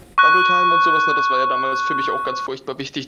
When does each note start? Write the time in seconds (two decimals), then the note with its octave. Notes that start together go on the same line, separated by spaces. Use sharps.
0.18 C#6 F#6